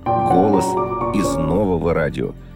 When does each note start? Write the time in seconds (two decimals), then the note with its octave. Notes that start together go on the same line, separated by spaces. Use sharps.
0.06 A#2 G5
0.30 C#4 F#5
0.53 F#3 A#5
0.77 A#2 D6
1.01 A#2 C#6
1.24 C#4